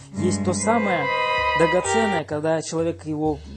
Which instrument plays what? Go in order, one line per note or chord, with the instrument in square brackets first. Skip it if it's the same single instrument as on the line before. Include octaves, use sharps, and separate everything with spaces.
[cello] G2 G#3
B4 C5
[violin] D#5 B5
G4 A#4